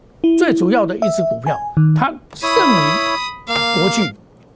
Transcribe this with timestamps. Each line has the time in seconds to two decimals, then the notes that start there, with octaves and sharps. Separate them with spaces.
0.24 E4
1.02 E5
1.47 G#5
1.77 D#3
2.43 E4 C#5 B5 D#6
3.48 A#3 F5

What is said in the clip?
最主要的一只股票，它胜于国际，